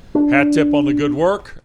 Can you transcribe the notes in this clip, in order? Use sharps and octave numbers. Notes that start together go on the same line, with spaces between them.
D4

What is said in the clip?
hat tip on the good work.